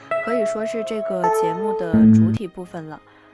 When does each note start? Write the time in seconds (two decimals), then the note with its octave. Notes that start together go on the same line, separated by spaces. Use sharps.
0.11 E5
1.24 A4
1.94 A2